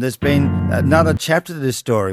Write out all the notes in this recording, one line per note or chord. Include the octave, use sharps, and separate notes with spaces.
F#2 A#2 D3 F3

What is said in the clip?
There's been another chapter to this story.